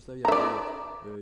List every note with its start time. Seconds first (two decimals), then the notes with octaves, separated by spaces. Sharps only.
0.25 A#5
0.28 E5
0.32 D5